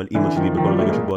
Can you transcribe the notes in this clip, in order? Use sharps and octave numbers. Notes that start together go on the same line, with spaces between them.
D3 E3
D#3 F3
D#3 F3
F3 G3
G3 A3
G#3 A#3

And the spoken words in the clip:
על אימא שלי בכל רגע שבו